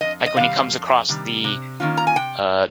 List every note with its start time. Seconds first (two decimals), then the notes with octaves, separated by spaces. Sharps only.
0.01 F2 D#5
0.26 D#5
0.36 C3 D#3 G3 F5
0.73 F2
1.09 C3 D#3 G3
1.44 C3
1.80 D#3 A#3 C#4 F4
1.97 A#5
2.07 G#5
2.16 C3 G5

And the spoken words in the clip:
like when he comes across the uh,